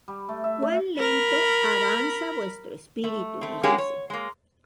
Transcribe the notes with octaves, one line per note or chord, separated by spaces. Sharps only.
G3
A3
E5
A3
A#4 B5
A3
A3 C4
F#3 G#3 A#3 C#4 G4 G#4
C#5
G#3 A#3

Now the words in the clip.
¿cuán lento avanza vuestro espíritu? nos dice.